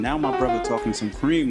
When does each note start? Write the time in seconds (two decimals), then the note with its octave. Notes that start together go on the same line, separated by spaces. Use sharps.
0.23 G4
0.33 F#4
0.49 F4
0.64 G#4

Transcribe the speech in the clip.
Now my brother talking some cream.